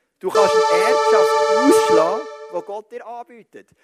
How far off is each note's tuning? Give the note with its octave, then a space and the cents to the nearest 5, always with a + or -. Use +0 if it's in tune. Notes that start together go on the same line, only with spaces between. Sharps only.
A4 +0 D5 +0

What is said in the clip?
Du kannst eine Erbschaft ausschlagen, wo Gott dir anbietet.